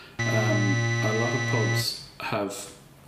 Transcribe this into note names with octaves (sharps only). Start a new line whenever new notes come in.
A#2 B6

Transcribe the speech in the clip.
um, a lot of pubs have